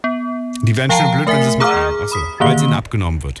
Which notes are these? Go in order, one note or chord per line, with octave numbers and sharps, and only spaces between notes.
B3
F3 F5 G5 A5 A#5 C7
A3 A#4 E5 G#5 B6
G#4 A#5 D6 F6
B5 D#6 B6
D3 D#3 A#3 G7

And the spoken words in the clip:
Die wären schön blöd, wenn sie es mitnehmen. Ach so, weil es ihnen abgenommen wird.